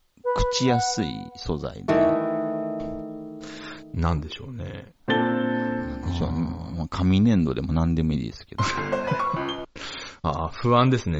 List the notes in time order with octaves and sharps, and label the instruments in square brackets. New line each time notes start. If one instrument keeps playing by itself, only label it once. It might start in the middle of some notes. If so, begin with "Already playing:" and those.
[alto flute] B4
F#5
[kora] D#3 E3 A3
[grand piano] A#2 C4 D4 A4 A6 G7
[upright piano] C6
G1
C5
B4
C#6
C#2
G7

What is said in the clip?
う、朽ちやすい素材で、なんでしょうね。なんでしょう、あーまあ紙粘土でも何でもいいですけど。ああ、不安ですね。